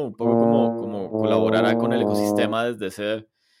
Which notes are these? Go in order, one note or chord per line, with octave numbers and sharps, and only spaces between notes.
A#2
A2
A#2
G#2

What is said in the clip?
Un poco como, como colaborará con el ecosistema desde ese,